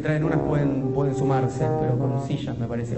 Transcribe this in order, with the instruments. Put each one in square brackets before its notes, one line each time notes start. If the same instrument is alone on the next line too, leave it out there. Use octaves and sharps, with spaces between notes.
[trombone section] C#2
G4
D#3
C#3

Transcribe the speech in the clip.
traen unas pueden, pueden sumarse, pero con sillas me parece.